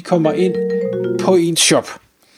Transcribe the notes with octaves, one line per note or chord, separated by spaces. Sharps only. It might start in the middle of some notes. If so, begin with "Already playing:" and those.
A3
F#3 A4
F#3 A#4
F#3 A#4
G3 A#4
C5
B2
F#4
A#3 F4
G3